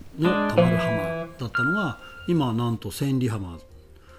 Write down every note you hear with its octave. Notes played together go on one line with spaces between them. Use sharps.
G#3 D4
E3 F3 E4
F6